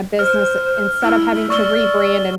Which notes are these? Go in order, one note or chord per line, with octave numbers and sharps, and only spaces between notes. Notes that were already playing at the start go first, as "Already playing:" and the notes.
C5 F6
E4 E6 F6
A3
D5 C#6 E6 G7